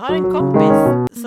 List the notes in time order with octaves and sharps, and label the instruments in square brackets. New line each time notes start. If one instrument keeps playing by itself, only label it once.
[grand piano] F#3
F#3
C#3
[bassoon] D#3 [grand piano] G#3
[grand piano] C#4
B2